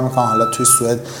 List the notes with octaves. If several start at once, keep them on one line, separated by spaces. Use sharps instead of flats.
E6